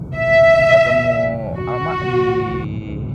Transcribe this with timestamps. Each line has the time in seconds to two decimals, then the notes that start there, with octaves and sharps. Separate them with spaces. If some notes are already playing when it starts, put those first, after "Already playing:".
0.15 E5
1.55 F#4